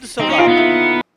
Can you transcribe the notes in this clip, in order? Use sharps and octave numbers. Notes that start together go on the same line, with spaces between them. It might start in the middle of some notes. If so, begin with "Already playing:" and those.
C4 D#4
C#4
C4 F4
B3 D#4
E4